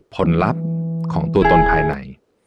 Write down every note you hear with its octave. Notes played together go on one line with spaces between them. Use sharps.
E3
D1 E4 G#4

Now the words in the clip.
ผลลัพธ์ของตัวตนภายใน